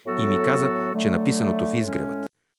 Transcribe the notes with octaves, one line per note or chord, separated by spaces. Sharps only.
A2 F#3 B3 F#4 A4
D3 F#3 A3
A2 G#3 C#4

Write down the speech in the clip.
и ми каза, че написаното в изгревът.